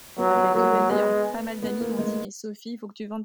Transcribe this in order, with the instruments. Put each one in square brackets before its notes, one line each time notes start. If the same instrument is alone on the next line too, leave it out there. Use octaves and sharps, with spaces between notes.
[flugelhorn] F#3 [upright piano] B3
[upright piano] B3
[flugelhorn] F#3 [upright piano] A#3
[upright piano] A#3
[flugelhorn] G#3 [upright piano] B3
[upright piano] B3
A#3
G#3